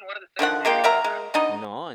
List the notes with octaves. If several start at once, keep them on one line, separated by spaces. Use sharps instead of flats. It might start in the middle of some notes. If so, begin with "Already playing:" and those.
D3 D#3 F3 F#5
G#3 A#3 F4 G4
F#3 A#4 E5 A#5
G#3
B2 D4 D#4 D#5